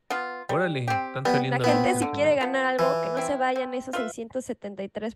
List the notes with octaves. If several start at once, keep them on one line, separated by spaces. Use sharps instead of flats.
B3 F4
G3
C4 G4
G3 B3
B3 C4 E4
D3
F3 B3
E3 F3
C4 E4
C4
F4 B4 E5